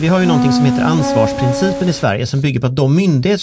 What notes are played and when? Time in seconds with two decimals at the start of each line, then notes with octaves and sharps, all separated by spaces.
0.23 B3
0.99 C#4
1.37 C#4